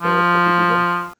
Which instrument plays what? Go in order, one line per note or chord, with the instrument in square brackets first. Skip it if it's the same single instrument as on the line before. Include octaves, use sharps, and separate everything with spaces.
[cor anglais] F3